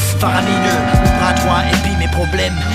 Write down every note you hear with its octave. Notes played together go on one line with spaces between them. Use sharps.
A#2 G#3 A#3 B3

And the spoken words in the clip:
faramineux. Mon bras droit épie mes problèmes